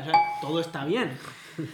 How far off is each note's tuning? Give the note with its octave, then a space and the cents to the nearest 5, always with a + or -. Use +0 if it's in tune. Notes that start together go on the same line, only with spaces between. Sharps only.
G#5 +0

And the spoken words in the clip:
O sea, todo está bien.